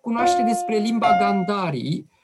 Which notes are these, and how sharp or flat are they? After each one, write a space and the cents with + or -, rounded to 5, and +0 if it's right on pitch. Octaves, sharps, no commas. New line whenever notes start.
F4 +25
F5 +20